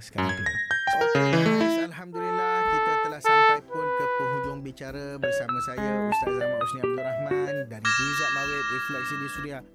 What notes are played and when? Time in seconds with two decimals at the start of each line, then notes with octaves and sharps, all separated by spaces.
0.18 F#2
0.29 G#6
0.46 A#6
0.71 G6
0.87 G5
1.01 A#4
1.15 C#3
1.33 E3
1.46 A3
1.61 E4
2.15 A4
3.26 A4
3.71 B4
5.24 C#5
5.49 E6
5.78 G#3
6.12 A5
6.27 G4
6.41 D5
6.61 D#6
6.84 G4
6.98 E5
7.31 F#4
7.48 C#5
7.85 D6 F6 G#6 A#6 E7